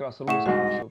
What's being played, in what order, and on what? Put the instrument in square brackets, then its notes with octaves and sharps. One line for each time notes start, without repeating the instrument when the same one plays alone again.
[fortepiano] A2 G#4 E5 [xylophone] F#5 C#6 E7
[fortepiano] C2 G#2 [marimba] F#4 [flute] D#5